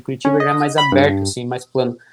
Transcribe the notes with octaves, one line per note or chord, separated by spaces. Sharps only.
C#4
D#5
B5
G2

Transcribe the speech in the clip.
Curitiba já é mais aberto, assim, mais plano.